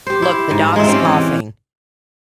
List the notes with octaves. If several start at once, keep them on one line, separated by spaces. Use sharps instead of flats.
G4 C5
E4
G#2
G#3 D#4 F4 E5
C4 C#4 G4
E3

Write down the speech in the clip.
Look, the dog's coughing.